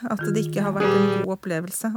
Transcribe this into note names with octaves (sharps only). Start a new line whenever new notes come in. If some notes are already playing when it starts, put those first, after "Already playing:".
D#3 F4 G#4
A#2 G3 G#4 B4 F#6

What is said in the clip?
At det ikke har vært en god opplevelse.